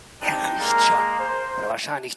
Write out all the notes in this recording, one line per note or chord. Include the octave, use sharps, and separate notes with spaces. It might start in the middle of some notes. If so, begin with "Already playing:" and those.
C4 D4 D#4 G4
G#3 A#3 A#5
C5